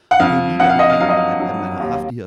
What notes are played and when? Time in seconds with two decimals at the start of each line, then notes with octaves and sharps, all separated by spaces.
0.11 F#5
0.19 F2 F5
0.60 F2 F#5
0.69 F5
0.79 D#5
0.90 F5
1.00 F#3 F5
1.09 D#5
1.17 F5
1.40 F#3
1.80 D#2